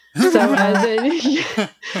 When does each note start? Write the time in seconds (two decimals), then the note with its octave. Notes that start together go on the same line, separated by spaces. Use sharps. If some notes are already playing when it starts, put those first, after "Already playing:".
0.23 F#4
0.31 E4
0.40 A#3
0.48 C#4
0.57 G3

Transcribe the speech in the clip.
so as in